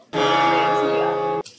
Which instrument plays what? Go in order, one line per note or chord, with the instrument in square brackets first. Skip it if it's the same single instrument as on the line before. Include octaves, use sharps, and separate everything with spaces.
[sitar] E2 G#2 C#3